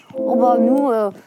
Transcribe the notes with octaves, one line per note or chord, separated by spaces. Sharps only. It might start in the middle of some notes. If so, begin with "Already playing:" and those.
A3 C4 D#4 E4 C5